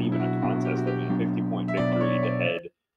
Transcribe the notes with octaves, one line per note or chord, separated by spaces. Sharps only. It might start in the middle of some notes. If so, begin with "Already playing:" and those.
Already playing: B2 F#3 B3 D4
E4
F#4
B2 F#3 B3 D4 F#4
G4
F#4
G4
B2 F#3 B3 D4
E5
B2 F#3 B3 D4 D5
D5
C#5
D5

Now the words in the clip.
even a contest. I mean, a fifty point victory to head